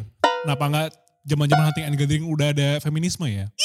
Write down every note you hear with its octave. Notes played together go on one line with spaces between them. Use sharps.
B4 F5 A#5
F5 F#5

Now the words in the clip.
benar. Kenapa nggak zaman-zaman hunting and gathering udah ada feminisme ya?